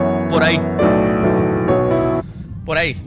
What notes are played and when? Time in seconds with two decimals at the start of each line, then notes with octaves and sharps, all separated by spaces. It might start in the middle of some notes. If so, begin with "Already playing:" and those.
Already playing: F#2 E3 B3 C#5
0.34 F#2 E3 B3
0.79 B1 A2 F#3 A3 D5
1.23 B1 A2 F#3 A3
1.68 B1 B2 F#3 C#5
1.91 E4